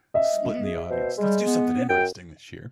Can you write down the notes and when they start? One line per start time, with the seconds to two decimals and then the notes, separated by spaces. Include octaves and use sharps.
0.14 D#5 E5
0.61 G#4
0.91 B2 C5
1.18 G3 G#3
1.45 B3
1.89 F#2 G5